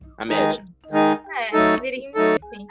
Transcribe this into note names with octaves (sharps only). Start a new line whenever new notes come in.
D#3 G#3 D#4
D#3 G#3 D#4
F#3 A3 D#4 A4
F#3 A3 D#4 A4